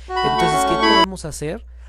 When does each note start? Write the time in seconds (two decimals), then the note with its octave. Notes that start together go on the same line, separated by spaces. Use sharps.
0.09 F#4
0.16 B5
0.24 A3
0.38 F#4 C#6
0.52 C#4
0.67 A3
0.82 E4 B5